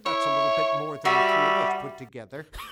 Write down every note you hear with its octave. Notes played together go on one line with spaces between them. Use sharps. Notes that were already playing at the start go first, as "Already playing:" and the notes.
E4 C#5
G3 F#4 E5